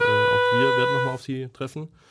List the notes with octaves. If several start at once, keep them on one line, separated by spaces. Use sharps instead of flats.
B4